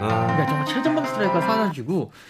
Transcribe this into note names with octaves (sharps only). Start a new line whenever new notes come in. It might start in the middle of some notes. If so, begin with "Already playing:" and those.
Already playing: G5
F3
C4
C4
D#4
C3
C4
G3
G3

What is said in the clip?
아. 그러니까 정말 최전방 스트라이커가 사라지고,